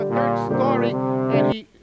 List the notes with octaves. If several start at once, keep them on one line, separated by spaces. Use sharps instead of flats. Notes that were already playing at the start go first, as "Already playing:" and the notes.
Already playing: D3 G3 D4 G4
A#2
A#2 D3 G3 D4 G4 C5
C3
D3 G3 D4 G4 C5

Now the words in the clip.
a third story and he